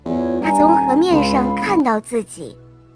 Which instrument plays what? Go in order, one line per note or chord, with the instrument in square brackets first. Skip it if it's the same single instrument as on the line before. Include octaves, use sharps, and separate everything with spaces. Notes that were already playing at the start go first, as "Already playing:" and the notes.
[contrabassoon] E2 [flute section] F4 C#5
[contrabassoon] G2 [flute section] G#5 A#5
[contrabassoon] D#1
[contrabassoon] C#2 [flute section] F5 B5
[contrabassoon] G1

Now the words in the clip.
他从河面上看到自己，